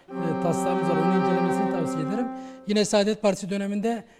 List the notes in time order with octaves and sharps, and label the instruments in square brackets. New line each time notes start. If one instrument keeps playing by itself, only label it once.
[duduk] F#3 [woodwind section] C4 [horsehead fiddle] G4